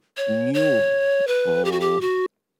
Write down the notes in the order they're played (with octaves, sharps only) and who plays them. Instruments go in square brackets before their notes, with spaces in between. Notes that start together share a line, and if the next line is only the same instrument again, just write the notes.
[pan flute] C#5
C#5
B4
G4
F#4
G4
F#4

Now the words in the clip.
new uh,